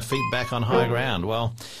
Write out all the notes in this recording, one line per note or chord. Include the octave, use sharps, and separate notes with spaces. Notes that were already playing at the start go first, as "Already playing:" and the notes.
C6 D#7
C#6
C3 F#3 A#3 A#4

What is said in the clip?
feet back on high ground. Well,